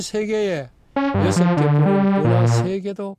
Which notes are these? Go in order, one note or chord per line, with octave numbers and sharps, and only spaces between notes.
C#4
G2
F3
D3
G3
A#2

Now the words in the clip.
세계에 여섯 개뿐인 은하 세 개도